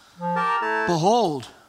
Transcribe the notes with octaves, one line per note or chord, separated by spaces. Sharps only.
F3
G4 A#4 A5
A#5
A3 E4 A5